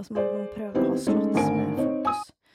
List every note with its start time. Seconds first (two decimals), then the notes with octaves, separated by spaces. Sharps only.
0.15 G#4 C5 D5
0.74 D#3 B3 C4 E4 G4 C5
1.07 G#3 A3 C#4 D#4 A4
1.35 G#1 D3 A3 A#4 G#5 D7
1.77 C4 D#4 C#5
2.05 G#5 D#6